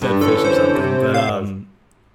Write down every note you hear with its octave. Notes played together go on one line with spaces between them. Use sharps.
G2
D3 E3 C#4 A4
C5
C3
F5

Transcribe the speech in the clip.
dead fish or something. But Yeah, um,